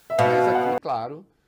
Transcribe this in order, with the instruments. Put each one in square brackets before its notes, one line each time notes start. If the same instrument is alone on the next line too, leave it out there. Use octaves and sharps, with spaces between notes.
[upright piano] E5
[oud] B2 [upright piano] F5
[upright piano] F#5